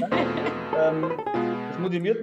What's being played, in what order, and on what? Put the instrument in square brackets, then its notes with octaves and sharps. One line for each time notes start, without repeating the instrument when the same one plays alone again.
[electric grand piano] E2 B2 A3 C4 F4 [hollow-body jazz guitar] C5
[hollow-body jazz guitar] A4
C5
B4
A4
G#4
[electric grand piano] B2 G#3 B3 [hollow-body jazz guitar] F4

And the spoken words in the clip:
Dank. ähm, das motiviert